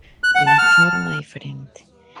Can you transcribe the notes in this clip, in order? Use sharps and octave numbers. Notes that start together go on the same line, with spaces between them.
F#6
F#5
A5
F6